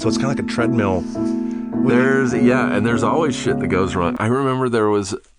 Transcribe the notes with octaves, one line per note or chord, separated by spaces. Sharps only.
B2 A3 E4
B2 A3 E4
B2 A3 E4
B2 A3 E4
C#2 B2 G#3 C#4
C#2 B2 G#3 C#4
C#2 B2 G#3 C#4
B2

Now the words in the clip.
So it's kind of like a treadmill. There's yeah, and there's always shit that goes wrong. I remember there was